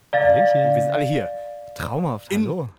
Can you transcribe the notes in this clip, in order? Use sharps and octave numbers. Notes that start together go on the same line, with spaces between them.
D5 F5 A6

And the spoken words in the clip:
Hallöchen. Und wir sind alle hier. Traumhaft, In hallo.